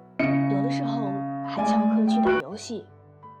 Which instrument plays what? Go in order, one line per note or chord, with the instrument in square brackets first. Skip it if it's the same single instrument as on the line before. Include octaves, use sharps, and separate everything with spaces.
[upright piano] C#3 D#5 C#7
[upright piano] G#3 D5 G#5 [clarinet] A3
[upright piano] G5
[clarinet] F#4 [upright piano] B4 F#6 D7